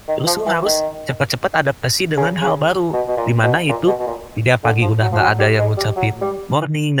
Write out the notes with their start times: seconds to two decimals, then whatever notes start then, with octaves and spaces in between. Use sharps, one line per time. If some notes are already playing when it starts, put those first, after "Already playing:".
0.08 D#3
0.27 F3
0.47 E3
0.65 D#3
2.17 C#3
2.42 C#3
2.93 B2
3.08 B2
3.17 A#2
3.43 B2
3.69 A#2
3.87 B2
3.99 B2
4.07 A#2
4.63 D3
4.82 F3
5.01 F#3
5.12 F3
5.20 F#3
5.39 G3
5.58 G#3
5.77 G3
5.96 F#3
6.21 G3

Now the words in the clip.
terus lu harus cepat-cepat adaptasi dengan hal baru. Di mana itu tidak pagi udah nggak ada yang ngucapin morning